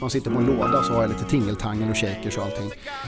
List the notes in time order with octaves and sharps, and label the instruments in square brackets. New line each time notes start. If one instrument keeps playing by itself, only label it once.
[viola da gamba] F#2 [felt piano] A#2
[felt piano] D#6 E6
[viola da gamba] A2
B4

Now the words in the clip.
Man sitter på en låda och så har jag lite tingeltangel och shakers och allting.